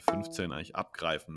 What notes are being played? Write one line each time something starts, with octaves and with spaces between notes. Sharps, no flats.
E3